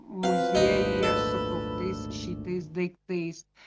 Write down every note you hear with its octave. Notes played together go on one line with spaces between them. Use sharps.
F3 F#3 C4 B4 F5
G#1 D2 A#2 D#4
A4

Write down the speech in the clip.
muziejuje sukauptais šitais daiktais.